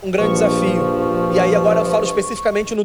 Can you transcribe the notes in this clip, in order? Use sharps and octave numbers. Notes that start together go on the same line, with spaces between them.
A#1 G2 F3 C#6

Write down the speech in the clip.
um grande desafio. E aí agora eu falo especificamente no